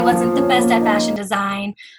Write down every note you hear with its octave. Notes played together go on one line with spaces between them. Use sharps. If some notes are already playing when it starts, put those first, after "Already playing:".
Already playing: F3 A#3 F5
F3
C#4
A#3
D#4